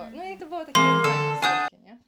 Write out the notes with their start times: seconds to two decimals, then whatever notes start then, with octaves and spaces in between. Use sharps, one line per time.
0.75 E3 G#3 A#3 C4 C6
1.04 D3 A4
1.42 D4 F#5 G#5 D#6 G6